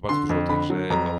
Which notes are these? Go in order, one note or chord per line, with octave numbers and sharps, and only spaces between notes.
D3 C6
F2
D3 B5
F#3
F2 A#5